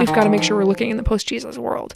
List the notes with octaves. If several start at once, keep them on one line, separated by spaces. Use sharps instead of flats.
D#3
E3
F3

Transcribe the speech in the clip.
we've got to make sure we're looking in the post Jesus world.